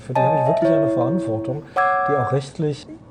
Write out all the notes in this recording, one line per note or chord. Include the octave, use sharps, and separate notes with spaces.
C#5 D#5 G#5 A5
E5
E4 C#5
C#5 F#5 D6 E6 G#6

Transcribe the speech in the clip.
Für die habe ich wirklich eine Verantwortung, die auch rechtlich